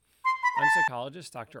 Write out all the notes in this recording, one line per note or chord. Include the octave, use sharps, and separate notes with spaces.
C6
B5
A#5
A5